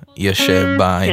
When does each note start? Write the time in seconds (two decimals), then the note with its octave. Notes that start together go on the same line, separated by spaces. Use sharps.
0.39 C#4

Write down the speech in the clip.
יש אה, בעדה